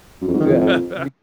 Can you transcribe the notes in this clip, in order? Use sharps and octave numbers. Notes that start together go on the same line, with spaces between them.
F#2
F2
G#2
D#3
F2